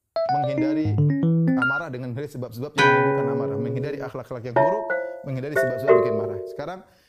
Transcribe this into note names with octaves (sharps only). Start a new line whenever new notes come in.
E5
F#5
D5
D#4
G#2
D3
C#4
E3
C4
F6
C#3 B4 G5
E4 F4 C#5 E5 A5
C5 F5
G4 C5 E5
F#4 G4 A4 A#4 D5 E5